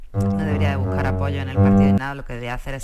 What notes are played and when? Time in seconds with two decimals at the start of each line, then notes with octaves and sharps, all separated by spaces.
0.14 G2
0.49 F#2
0.84 F#2
1.55 G2